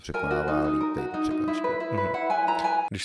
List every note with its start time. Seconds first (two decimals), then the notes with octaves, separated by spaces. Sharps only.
0.14 A#4 G#5
0.31 F#4
0.48 D#4
0.64 D#4
0.80 A#4
0.98 F#4
1.14 D#4
1.31 D#4
1.48 E4
1.64 B4
1.80 E4
1.98 B4
2.14 E4 F#5
2.30 B4 G#5
2.47 E4 A#5
2.64 B4 G#5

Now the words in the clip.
překonává líp tady ty překážky. Mm-hmm. Když